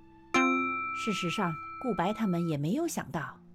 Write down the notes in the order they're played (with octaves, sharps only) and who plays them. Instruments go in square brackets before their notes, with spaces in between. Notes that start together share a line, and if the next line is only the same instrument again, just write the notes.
[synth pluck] C4 F4 [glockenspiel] E6 D7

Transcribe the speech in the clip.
事实上，顾白他们也没有想到